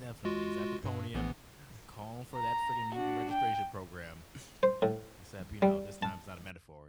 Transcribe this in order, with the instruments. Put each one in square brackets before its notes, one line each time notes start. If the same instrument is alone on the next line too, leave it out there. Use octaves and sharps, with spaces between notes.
[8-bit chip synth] G#3 F4 F#4
G2
A#1 E3 B3
[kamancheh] A#5
D4 F#4
G5
[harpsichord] C5
A2
G3
A5